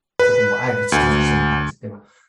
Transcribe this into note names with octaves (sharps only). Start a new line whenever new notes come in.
B4
D2